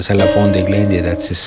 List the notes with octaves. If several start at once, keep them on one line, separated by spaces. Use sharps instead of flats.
D4 D#4 G#4 C5 C#5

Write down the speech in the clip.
selle fondi kliendid, et siis